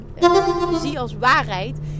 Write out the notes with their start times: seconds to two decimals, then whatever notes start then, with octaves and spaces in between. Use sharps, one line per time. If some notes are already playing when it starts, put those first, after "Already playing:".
0.22 F4
0.34 G4
0.46 F4
0.59 F4
0.71 E4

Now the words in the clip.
uh, zie als waarheid.